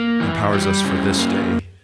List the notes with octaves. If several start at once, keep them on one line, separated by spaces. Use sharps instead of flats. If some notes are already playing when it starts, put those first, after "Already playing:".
Already playing: A#3
E3
G3
C#3
A#3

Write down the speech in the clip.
empowers us for this day.